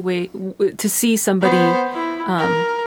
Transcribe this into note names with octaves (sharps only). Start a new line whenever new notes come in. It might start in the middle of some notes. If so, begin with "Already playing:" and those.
B3 C5
E4
A#4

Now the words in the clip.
wait to see somebody um,